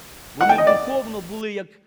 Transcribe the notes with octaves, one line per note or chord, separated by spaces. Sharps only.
F#5
G5
D#5
D5